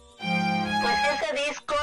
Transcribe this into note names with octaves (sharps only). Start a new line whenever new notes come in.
G#2 F3 G5
G#5